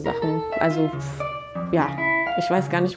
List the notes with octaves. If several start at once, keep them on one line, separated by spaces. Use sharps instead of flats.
A#4
A4
E5
F4
C#3
D5
F2
C#3
E4
F5
C#3
C#2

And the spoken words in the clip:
Sachen. Also ja, ich weiß gar nicht,